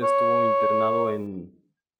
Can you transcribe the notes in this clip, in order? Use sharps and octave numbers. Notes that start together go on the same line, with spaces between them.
C#5